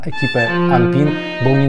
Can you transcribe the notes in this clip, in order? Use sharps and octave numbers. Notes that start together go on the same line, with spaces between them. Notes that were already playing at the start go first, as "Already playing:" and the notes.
A5
F3
D#4